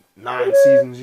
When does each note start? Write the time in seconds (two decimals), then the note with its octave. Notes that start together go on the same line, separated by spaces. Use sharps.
0.39 B4
0.45 G4
0.51 C#5